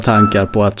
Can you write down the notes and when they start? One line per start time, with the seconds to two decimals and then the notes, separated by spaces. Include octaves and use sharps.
0.14 E6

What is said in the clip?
tankar på att